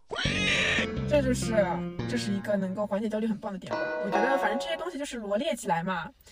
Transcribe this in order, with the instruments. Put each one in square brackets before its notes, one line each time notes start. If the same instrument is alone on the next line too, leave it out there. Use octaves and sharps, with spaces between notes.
[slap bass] F#1
F2
A3
C2
F3
A#2
[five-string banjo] D#3 B4
F#3 F#4 G#5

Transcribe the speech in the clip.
这就是这是一个能够缓解焦虑很棒的点吧。我觉得反正这些东西就是罗列起来嘛，